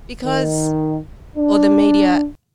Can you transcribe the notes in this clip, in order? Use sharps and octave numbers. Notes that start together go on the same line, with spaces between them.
D#3
D4